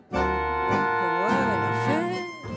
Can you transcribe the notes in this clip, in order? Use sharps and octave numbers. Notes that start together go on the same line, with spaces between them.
F4 A#4 F#5 A5